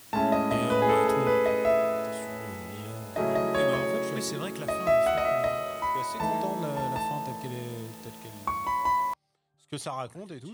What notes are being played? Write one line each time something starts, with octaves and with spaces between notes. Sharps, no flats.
A2 G#3 C#4 E4 A5
D#5
D#5
B4
G#4
A4
G#4
B4
D#5
E5
C#3 F#3 A3 C#4 E4 D#5
D#5
C#5
C#5
D#5
E5
F#5
D#5
E5
D#5
B5
E3 A3 D#4 A5
A5
A5
C#6
B5
B5